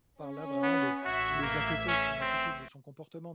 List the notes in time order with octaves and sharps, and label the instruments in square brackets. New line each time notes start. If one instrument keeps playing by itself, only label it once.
[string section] C#4
[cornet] B3
[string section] A1 E5 G#6 [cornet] F#4
[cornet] A#3
C#4
C4